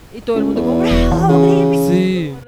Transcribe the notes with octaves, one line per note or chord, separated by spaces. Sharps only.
C#2
E2
E1
E3
C#3